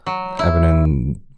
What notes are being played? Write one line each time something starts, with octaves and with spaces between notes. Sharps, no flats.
F#3
E4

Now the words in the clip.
hebben een